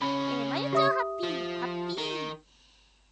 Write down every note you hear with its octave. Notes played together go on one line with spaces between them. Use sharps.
C#3 C#4 B5
G4 E5 D#6
F3
D#3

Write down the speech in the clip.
えー、まゆちょハッピー、ハッピー。